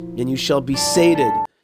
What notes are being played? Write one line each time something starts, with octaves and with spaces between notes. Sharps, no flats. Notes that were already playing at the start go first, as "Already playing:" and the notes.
Already playing: A#2 F3 E4
A#2 G3 D4 D5
A#3 A#4
A3 A4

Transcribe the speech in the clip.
and you shall be sated,